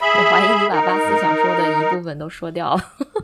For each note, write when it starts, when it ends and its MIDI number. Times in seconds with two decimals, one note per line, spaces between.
0.01 0.67 68
0.01 0.67 76
0.01 0.67 83
0.72 1.94 63
0.72 1.94 70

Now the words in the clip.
我怀疑你把巴斯想说的一部分都说掉了。